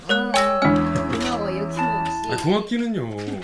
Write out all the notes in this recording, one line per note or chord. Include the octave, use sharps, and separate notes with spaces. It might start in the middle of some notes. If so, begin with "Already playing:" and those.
G#3 A#4 C#5 F#6
C#5 G5 G#5 E6 A#6
E2 G#3 C#4 D4 G#5 F6
E4 A5